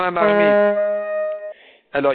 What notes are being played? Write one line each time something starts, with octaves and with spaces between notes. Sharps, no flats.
G#3
D#5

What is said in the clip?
la marmite. Alors,